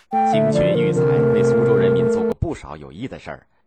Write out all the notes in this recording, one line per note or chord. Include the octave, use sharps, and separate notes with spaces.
A3 G5
D3 E5
F3 D5
D3 A#4
C3 A#4
A3
C3
C3
A3
A3